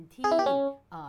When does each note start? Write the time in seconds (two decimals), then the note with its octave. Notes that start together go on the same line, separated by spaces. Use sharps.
0.24 G#4
0.31 E4
0.39 G4
0.46 C#4